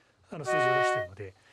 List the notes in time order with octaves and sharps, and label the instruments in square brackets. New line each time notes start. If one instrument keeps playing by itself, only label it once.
[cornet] F#4 [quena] D#5